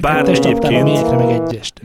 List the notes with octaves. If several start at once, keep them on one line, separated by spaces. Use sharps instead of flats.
C#3 B3
A#3
E3 G#3
A#3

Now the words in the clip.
Bár kettest adtál, a egyébként, mélyekre meg egyest.